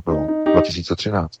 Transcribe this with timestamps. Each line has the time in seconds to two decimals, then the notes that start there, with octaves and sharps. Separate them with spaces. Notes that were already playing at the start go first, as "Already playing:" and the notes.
0.10 D#4
0.28 D#4
0.46 D#4 G4